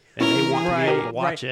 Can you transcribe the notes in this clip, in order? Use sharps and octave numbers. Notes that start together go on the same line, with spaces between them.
C#4 E4 A#4
G#4
G4 A#4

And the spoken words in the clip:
and they want to be able to watch right.